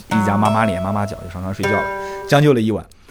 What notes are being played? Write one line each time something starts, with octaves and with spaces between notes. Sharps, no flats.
F#3
E5
G3